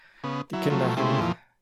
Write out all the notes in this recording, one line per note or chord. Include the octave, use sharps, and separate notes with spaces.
C#3 B3
F#3 E4
F3 F#3 A3
C#3 G#3 A3 E4 G4 C5
F2 A#2 E3 F3